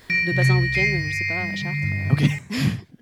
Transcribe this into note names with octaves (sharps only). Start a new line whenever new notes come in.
F3 A#6 D7
C3
A#6 D7
C2
D3 C7 D#7
G2
G2
G3
D3
G2
D3